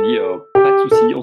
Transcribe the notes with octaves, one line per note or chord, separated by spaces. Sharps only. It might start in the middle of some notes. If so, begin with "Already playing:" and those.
Already playing: A4
G4
A4